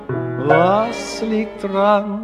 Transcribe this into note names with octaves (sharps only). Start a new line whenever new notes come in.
B2 E3
C#5 F5 F#5